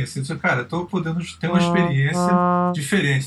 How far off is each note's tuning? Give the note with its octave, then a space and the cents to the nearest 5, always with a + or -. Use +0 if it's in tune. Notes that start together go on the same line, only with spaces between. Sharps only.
F3 -25
F3 +30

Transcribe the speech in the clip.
Assim, eu cara, tô podendo ter uma experiência diferente.